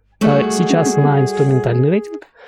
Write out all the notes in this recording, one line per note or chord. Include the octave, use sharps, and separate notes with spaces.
G3 A3 F#4 G#4